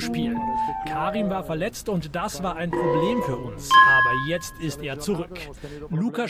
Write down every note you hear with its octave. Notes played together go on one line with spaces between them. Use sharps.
A#3
A5
G5
D#5
F4 B4 C5
C6 G#6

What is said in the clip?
spielen. Karim war verletzt und das war ein Problem für uns, aber jetzt ist er zurück. Luca